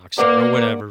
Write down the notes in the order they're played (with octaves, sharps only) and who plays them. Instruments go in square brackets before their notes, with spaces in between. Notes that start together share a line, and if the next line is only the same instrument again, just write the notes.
[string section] A#3 [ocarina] B4 [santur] D5 F#5